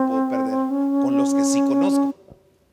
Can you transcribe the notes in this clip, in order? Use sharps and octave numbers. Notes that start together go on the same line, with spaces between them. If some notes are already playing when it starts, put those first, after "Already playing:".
Already playing: C4
C#4